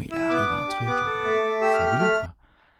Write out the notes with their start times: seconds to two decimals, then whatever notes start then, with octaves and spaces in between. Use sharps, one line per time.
0.11 E4 E6
0.30 B3 D6
0.49 D4
0.68 G4
0.86 B3 D6
1.05 A4
1.24 A3
1.43 A3
1.61 G4 E6
1.74 F6
1.80 G4
1.86 F6
1.99 A3 F6